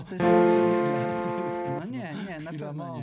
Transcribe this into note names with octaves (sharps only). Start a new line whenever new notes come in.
F3 A3 F4